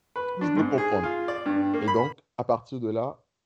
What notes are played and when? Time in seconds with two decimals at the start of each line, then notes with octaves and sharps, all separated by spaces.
0.16 B4
0.41 D4
0.57 G#2
0.78 G#4
1.03 F4
1.28 D5
1.46 G2
1.74 A#3
1.88 B5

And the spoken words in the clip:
Je peux mhm. comprendre. Et donc, à partir de là,